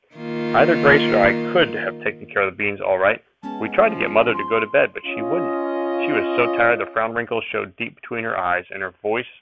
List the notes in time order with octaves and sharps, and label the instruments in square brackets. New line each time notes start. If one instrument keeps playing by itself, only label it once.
[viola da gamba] D#3 A#3 F4
[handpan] G#3 B3 [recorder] C#4 [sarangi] A5
[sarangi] F3
[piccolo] C6
[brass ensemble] C#4 F4 D#5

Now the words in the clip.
Either Grace or I could have taken care of the beans all right. We tried to get Mother to go to bed, but she wouldn't. She was so tired the frown wrinkles showed deep between her eyes, and her voice